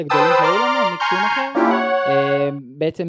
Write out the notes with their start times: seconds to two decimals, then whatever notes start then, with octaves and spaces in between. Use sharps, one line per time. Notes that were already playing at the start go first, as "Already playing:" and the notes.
0.09 B4 C5 G5 A5 D#6 E6
0.42 D5 A#5 C6 D6 F6
1.00 G#5 A#5 C6 C#6 F6 G6
1.55 A#3 C#4 D4 E4 F4 G4
1.71 C#5 F#5